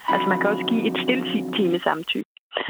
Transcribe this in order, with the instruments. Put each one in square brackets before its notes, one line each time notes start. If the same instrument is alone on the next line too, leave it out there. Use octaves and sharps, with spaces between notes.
[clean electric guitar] F2 D3 F#3 D#4 B5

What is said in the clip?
Altså man kan også give et stiltigende samtykke.